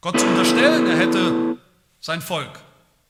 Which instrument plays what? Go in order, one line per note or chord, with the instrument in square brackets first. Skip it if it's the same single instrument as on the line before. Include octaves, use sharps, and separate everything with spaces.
[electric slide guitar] B3 E4 A4 B4 C#5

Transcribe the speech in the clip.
Gott zu unterstellen, er hätte sein Volk